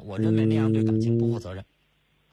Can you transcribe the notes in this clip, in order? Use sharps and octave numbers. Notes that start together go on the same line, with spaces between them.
A2
A#2